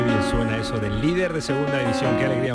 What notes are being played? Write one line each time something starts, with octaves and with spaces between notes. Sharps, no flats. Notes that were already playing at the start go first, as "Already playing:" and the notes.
Already playing: A#2 F#3 D4
C#4
C#4
C#4
C4
A2 F3 D#4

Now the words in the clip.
bien suena eso del líder de segunda división, qué alegría